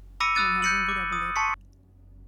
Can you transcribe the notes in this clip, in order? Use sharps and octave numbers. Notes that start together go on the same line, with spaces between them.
B5 D6 E6 A#6 C#7 D#7
B5 D#6 E6 F#6 A6 D#7
F#6 G6 A#6 C#7 D#7 F#7
D6
D#6
A5 C6 C#6 B6 C#7